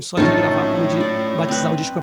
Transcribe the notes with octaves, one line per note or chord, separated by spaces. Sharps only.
A#1 F#2 A2 A3 D#4 F4 A4 C#5
D5
C4 B4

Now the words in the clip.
só de regravar como de batizar o disco a